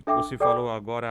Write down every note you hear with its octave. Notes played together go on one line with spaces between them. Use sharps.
D4 A4 E5 G5 D6
A4 D5 G5 D6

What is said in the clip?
que você falou agora